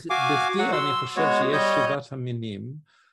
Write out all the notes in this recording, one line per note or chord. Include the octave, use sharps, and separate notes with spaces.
F#4 F5 G#5 D6
F#3 F#4 F#5
C6 E6
G#3 B3 F#4 C#5
G3 C#5 D#5 G6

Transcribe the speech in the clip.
בכדי אני חושב שיש שבעת המינים,